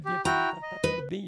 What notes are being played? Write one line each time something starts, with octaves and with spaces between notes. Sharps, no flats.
G4
E4 F#4 G5 A#5
D#5
B4